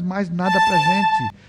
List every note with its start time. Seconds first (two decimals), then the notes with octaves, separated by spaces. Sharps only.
0.46 A5